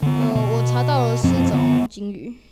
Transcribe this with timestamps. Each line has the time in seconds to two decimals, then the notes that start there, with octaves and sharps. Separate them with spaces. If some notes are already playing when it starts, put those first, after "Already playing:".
0.02 D3 B3
0.35 B2
1.23 F#2 F3 C4
1.52 D3 B3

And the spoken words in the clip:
呃，我查到了四种鲸鱼，